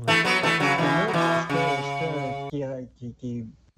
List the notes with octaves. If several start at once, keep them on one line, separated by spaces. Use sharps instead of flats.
E3 A3
F#3 B3
E3 A3
C#3 F#3
B2 E3
F#3
B2 E3
C#3